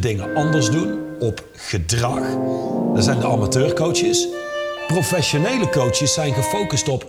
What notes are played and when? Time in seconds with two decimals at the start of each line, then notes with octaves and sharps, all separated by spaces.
0.18 E2 D3 D#3 C5
2.02 A2 C3 F4 G#4
2.62 D3 F3 F#3 G#3 A#3
3.14 C3 D#3 C5
3.64 F4
4.33 D5
4.79 A5
5.35 C5
6.30 D#4